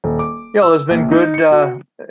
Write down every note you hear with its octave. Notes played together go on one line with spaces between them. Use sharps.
D#1
D6
E6
A#1
D#4
C#7
F#4